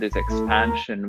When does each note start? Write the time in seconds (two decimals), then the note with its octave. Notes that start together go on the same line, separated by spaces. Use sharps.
0.12 A1 B5
0.29 A3 E4 A4
0.48 D#2 A#4 A#5